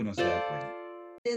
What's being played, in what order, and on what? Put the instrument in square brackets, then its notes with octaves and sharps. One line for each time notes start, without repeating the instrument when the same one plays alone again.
[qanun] F4 A4 C5 D5